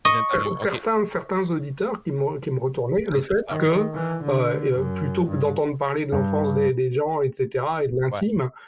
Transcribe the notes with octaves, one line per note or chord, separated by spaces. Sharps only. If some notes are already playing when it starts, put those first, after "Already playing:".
D#5 C#6
D#3
E3
D3
F#2
G2
G2